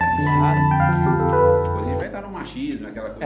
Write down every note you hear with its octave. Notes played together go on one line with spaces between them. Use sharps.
F2 A5
D3
B5
D3
F2 A5
F2 G5
F5
F3
F2 G4
A4
B4